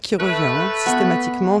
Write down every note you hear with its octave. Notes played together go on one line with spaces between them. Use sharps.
A3 B4 C#6
B3 C#6